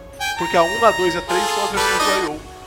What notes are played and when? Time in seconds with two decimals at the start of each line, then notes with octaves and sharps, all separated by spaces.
0.21 G5 G#5
0.38 A#5
1.29 F4 G#4 A4
1.77 G3 A4 B4
1.99 D4 D#4 D#5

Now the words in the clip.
Porque a 1, a 2 e a 3 são as versões do I.O.